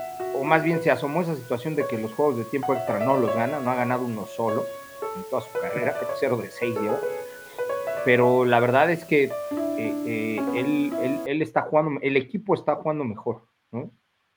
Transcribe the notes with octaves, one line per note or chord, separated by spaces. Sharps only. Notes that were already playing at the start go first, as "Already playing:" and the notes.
Already playing: E5 F#5
F#4
E4
B4
C#5
F#5
E5
D5
E5
D5
C#5
C#5
A4
B4
D5
E5
D5
C#5
B4
A4
G#4
B4
B4
C#5
E5
D5
E5
D5
D4
E4
D4
C#4
B3
C#4
E4